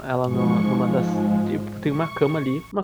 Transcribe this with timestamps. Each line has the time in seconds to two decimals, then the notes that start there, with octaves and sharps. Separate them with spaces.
0.24 G#2 F3 G#3 C#6
1.82 C#6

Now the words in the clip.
ela no, numa das. Tipo, tem uma cama ali, uma